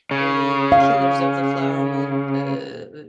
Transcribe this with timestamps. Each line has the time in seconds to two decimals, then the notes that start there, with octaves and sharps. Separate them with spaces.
0.11 C#3
0.72 F5